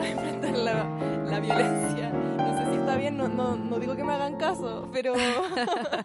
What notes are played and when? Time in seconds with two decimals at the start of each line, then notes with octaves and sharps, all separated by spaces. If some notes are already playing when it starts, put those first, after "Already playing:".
Already playing: C3 F3 A3 C#4 D#5 E5
0.18 C3 F5
0.45 F3 A3 C#4
0.73 D#3
1.01 G#3 C#4 E4
1.28 D#3
1.50 F5
1.55 G#3 C#4 E4 F#5
1.83 D3
2.10 F#3 A#3 C#4 E4
2.38 D3 G5
2.57 G5
2.66 F#3 A#3 C#4 E4
2.94 A2
3.22 F3 A3
3.49 A2
3.76 F3 A3
4.04 F3 A#5
4.32 A3 C#4
4.59 F3